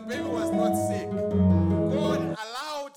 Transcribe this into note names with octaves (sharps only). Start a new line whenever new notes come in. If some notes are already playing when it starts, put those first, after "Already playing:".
Already playing: A3
E4 E5
D5
E4 E5
G#3 F#5
G#2
G#3
G#3
F#2
E3
G#3
E3
C#5
B3 D5